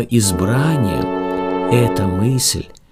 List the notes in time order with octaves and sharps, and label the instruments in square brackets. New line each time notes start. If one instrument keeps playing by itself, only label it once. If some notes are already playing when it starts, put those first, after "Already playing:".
[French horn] F#2 [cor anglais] A4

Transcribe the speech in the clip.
избрания, это мысль,